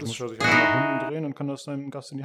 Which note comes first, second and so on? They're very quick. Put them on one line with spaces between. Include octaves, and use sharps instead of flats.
G#4 F#4 E4 D#4